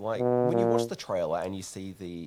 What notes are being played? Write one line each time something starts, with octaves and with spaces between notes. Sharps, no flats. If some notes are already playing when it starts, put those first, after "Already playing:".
B2
A#2